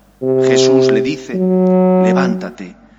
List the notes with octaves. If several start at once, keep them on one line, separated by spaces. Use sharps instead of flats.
C3
F#3